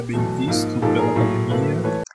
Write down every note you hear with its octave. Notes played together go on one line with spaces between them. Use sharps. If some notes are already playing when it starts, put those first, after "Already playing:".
Already playing: G4
E2 B2 F#3 A3
G#2 F3 A#3
G#2 F3 A#3 G4 A4
G#4 A#4
A2 F#3 A#3
A2 F#3 A#3 A4 B4
E3 A3 B4 C#5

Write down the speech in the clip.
É bem visto pela academia?